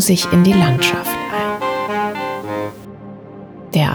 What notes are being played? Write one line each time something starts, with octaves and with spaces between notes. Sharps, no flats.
F3
A#3 D4 F4
F3
A#3 D4 F4
G#3
D4 G4 C5
G#3
D4 G4 C5
G#2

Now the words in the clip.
sich in die Landschaft ein. Der